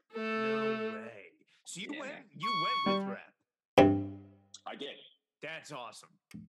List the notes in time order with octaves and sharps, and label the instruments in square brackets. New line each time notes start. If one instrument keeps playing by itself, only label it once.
[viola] A3 A4
[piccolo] C#6
[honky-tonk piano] G3
[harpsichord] G2 C3